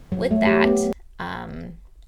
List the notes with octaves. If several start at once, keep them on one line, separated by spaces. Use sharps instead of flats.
F#3
A3
G4
B3